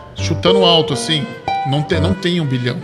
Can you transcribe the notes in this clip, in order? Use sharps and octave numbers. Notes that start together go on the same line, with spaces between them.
G2
A#4
A#3
G5
F#2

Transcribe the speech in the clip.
Chutando alto assim, não, te, não tem um bilhão.